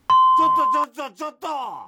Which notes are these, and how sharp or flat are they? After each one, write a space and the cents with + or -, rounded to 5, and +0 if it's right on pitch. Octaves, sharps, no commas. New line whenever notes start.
C6 -15